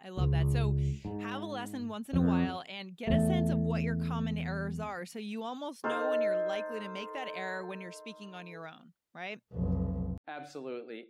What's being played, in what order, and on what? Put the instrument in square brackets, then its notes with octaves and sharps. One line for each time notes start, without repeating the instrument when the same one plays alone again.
[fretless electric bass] C#2
G#2
F2
E2 A3
[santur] D#4 A4 A#4 C5
[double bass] F1 B1